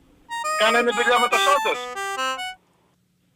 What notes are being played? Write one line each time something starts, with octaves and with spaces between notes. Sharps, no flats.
A#5
D#5
G#4
F#5
G4
A5
B3
G4
C4
F#5